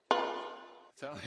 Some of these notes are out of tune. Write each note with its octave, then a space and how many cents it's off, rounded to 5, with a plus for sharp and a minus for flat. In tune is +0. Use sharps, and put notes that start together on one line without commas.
F4 +15 B4 -20